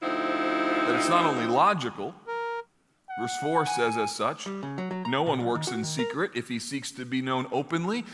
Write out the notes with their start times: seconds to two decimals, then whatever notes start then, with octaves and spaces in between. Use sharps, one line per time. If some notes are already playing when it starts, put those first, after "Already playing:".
0.02 D2 F3 C4 D#4 E4
2.27 A#4
3.09 F#5
3.67 G#5
4.46 G3
4.63 C#3
4.78 F#3
4.91 F#3
5.05 A#5
5.26 B2
5.40 B1
5.55 D#3
5.67 F#4
5.83 D#3
5.99 A#4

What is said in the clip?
that it's not only logical, verse 4 says as such, no one works in secret if he seeks to be known openly.